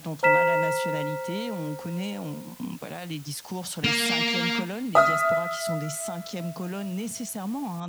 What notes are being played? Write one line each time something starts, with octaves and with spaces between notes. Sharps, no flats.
C5 A#5 F6 B6 E7
A#3
E5 D#6 F6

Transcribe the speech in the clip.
dont on a la nationalité? On connaît, on, voilà, les discours sur les cinquièmes colonnes, les diasporas qui sont des cinquièmes colonnes nécessairement hein,